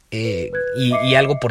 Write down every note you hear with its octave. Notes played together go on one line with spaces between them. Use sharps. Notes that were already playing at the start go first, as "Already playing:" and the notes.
B4
B4 F#6 G#6
D#5 E5 D6 C7 C#7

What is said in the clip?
eh, y, algo por